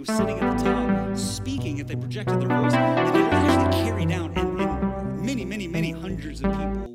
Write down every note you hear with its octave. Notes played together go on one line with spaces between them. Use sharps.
A3
A1 G3
G3 B3
A1
G3 B3
A1 G3
G2
B2
B2
B2 F#3
B3 D4
B2 D4
C4 E4
E3 D4 F#4
E4 G4
F#2 D4 F#4
D4
C4 E4
F#2
E3
C2 F#3
G3
C2
G3
C3
C2
E3
A1
A1 G3